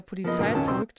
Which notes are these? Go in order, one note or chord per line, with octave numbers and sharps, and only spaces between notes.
F3 A#3 B3 D#5
G#1 C#2 G2 A#2
D#2 D#3 C#4 A5
B1 C4 C6 E6